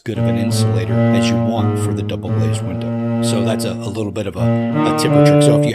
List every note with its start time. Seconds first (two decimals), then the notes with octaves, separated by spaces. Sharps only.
0.15 A#2
0.50 A2
0.86 A#2
1.56 G#2
2.27 A2
2.62 A#2
4.38 A#2
4.74 D#3
5.09 D3